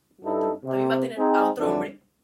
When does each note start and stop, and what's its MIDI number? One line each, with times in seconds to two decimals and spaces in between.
0.25 0.52 43
0.25 0.52 63
0.25 0.52 64
0.25 0.52 69
0.65 1.04 48
1.18 1.50 60
1.18 1.50 63
1.18 1.50 68
1.59 1.82 41
1.59 1.82 44
1.59 1.82 50
1.59 1.82 52
1.59 1.82 54
1.59 1.82 62